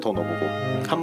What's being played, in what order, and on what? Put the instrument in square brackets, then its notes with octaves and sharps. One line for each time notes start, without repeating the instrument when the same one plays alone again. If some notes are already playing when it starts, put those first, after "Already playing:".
[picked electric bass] G#2 [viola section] G4 G#4 F5 [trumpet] D#5
[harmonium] C3